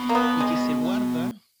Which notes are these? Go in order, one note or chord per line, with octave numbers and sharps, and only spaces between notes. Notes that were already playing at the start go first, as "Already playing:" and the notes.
Already playing: B2
A#3
B3
G#3